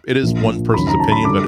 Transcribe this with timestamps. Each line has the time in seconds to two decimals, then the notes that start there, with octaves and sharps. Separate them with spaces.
0.23 A#1 A#2 F3
0.74 D#2 C#3 F#3 B5
0.87 A#5
1.00 A5
1.12 B5
1.25 D3 G3 D6